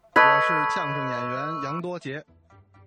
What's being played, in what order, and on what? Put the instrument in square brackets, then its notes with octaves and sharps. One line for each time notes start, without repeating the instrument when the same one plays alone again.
[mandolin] A4 C#5 [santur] B4 D#5 [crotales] C#6 E6 [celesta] G#6 B6